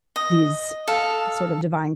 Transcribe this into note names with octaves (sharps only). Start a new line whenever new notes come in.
D#5
A4 F5